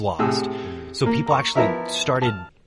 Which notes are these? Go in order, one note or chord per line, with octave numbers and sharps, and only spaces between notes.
A2 C3 G#4 E6
A#3
A#4 A#5 C#6
F3 B3 E4 A#4 E5
A5 F6